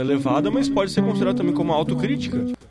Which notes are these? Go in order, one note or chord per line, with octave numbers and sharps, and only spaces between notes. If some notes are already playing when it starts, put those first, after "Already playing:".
C#3 C#4
C#4
D4
D2
C#4
D2
C#3 G3
B3
C#3
D4
D2
D3 B3
F#2
B3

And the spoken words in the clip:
elevada, mas pode ser considerado também como uma autocrítica.